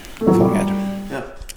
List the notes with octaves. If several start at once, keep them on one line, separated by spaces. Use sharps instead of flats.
A3
F#3
A#2
G3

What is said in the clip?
og fanger. Ja.